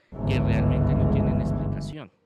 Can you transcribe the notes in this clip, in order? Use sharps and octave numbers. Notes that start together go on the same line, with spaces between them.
G1 C#2 G#2 E3